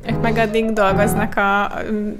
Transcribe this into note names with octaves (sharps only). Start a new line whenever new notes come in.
D#2 D#3 G#3 B3
D#5
E5
F5
E1 E2 B2 F#3 G5
F#5
G5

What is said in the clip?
Ők meg addig dolgoznak a